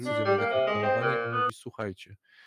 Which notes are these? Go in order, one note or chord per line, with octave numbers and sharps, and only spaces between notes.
D4
G3
A#3
C3
G#3
C4
A#2
B3